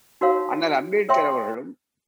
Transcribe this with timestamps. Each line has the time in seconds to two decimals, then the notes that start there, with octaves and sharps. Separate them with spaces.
0.21 D#4 F#4 A#4 C#5 F5
1.09 A#4 C#5 E5 G5 C6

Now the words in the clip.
அண்ணல் அம்பேத்கர் அவர்களும்